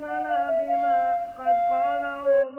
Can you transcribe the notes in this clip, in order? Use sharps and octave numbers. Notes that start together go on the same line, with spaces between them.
F#5
F5
E5
F5
F5
C#5